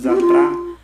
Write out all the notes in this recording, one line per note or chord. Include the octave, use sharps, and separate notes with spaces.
C4
F4
G4
F4